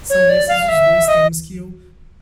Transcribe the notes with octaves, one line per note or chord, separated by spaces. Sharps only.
C#5
D5
F5
E5
D#5